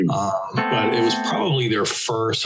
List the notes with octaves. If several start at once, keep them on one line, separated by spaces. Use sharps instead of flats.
A3 B3 C4 A4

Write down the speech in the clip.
Um, but it was probably their first.